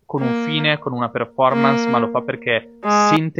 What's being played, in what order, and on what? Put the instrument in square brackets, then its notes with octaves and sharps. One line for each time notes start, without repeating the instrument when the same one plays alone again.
[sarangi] A#3
A#3
G#3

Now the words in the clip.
con un fine, con una performance, ma lo fa perché sente